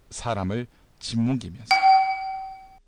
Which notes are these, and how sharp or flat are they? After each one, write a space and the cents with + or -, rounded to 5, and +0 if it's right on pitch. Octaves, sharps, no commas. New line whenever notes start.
G5 -40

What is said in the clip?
사람을 짓뭉기면서.